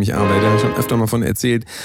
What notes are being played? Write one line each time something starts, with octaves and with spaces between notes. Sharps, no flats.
E3 C4 D#4 G#4 C5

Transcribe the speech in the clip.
ich arbeite, habe ich schon öfter mal von erzählt,